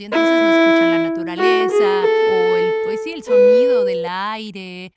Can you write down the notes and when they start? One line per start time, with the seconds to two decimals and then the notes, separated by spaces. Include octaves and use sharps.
0.13 E4
1.39 F#4
1.71 G#4
2.02 A4
3.28 B4